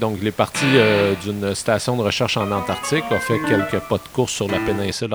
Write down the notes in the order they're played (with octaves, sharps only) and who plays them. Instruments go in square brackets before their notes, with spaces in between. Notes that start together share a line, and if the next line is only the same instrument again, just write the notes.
[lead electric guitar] E3 D4
[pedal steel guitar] D#5
B3
G#4
C#5
A#3
C5
D#3
D4
E5
D6
[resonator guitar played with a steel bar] A2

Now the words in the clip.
Donc, il est parti d'une station de recherche en Antarctique, a fait quelques pas de course sur la péninsule